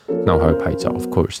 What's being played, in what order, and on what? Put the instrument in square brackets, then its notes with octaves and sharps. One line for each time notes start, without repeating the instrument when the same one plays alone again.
[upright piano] F3 A#3 C#4 A4
A#4
C#3 A#4 C5
F#3 B3